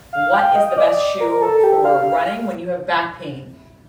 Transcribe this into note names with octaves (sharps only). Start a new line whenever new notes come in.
F5
G5
D#5
D#5
D5
A#4
A4
G4
F5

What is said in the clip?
what is the best shoe for running when you have back pain.